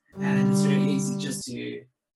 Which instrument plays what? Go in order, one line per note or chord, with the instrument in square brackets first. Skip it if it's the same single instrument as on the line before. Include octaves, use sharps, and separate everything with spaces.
[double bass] D3 G3